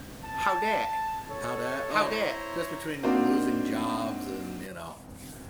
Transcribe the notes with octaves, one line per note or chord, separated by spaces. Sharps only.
A5
A4 C#5
E4 C5 C#5 E5 A#5
A#3 C4 D4 D#4 F#4 C5